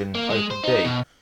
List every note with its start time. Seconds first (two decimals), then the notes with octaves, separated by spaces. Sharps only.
0.15 A#3
0.30 G#3
0.51 C5
0.64 D#4
0.84 B2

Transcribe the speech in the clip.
in Open D,